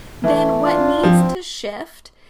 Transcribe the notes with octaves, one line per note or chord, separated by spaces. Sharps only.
E3 A3
D4 F4
F3 C4